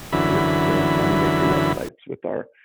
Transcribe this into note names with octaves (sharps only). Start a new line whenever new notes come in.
F#2 D3 E3 B5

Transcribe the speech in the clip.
with the money making websites, with our